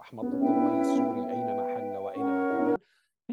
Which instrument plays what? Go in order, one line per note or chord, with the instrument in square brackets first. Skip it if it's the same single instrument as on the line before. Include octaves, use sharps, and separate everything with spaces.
[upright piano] B3
C#4
[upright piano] B3 D4 [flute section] E4 B4 E5 G5
[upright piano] B3 D4
C#4
C#4
B3
B3
[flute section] B4 E5 G5
[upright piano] C#4 [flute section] A#4 C#5 F#5 C#6
[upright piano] E4
B3 D4